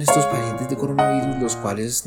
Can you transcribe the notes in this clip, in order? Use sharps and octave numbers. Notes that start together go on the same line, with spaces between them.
G#3 C#5 F5
A#2
A#2
G#3
G#3 D#5 F#5
A#2
A#2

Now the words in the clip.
estos pacientes de coronavirus los cuales